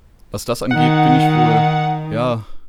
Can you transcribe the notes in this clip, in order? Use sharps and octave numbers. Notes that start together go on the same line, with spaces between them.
D#3 D#4 F#5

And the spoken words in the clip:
Was das angeht, bin ich wohl, ja,